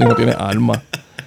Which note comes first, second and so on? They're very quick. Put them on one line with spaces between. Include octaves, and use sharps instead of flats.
F5 A#4 E6